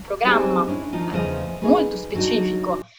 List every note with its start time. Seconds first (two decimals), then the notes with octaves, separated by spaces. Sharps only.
0.24 B3 C4 D4 D#4 G4 G#4
0.68 C#4 D4 E4
0.93 D#3 F3 D4 D#4 F4
1.13 E2 C#3 F3 A3 F4 D#5
1.62 D#4 G#4 B4
2.14 D3 F#3 G3 D4 D#4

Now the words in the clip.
programma eh, molto specifico